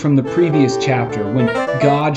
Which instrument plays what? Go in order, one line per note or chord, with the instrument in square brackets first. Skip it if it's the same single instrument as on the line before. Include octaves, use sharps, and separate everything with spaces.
[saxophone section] E3 A4
A2 G4
A2 G4
A2
D3
D2
D3 A4
D2 D4
E3 A4
A#4
C4 D5
E3 D5
A3 E5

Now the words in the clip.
from the previous chapter when God